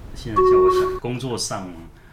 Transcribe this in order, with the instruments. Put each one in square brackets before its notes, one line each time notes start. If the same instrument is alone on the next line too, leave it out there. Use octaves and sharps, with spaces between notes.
[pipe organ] F#4